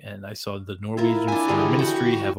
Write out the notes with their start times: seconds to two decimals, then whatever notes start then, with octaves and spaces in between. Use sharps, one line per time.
0.97 E4 F4 A#4
1.28 C#2 D4 E4 G#5
1.48 D3 E3 G3 G#4
1.79 F#4 G5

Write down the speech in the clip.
and I saw the Norwegian Foreign Ministry have